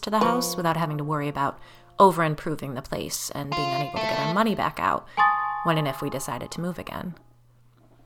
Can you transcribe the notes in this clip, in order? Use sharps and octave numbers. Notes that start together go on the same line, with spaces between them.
F3 B4 C#6
F4
A3
G#5 A5 C6 C#6 D#6 A6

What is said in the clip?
to the house without having to worry about over improving the place and being unable to get our money back out when and if we decided to move again.